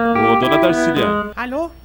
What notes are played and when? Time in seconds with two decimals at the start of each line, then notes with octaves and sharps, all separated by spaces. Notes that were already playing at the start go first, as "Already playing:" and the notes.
Already playing: A#3
0.15 G4
0.43 E4
0.70 B3
0.96 G#3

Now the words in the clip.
Ô, dona Darciliane, Alô?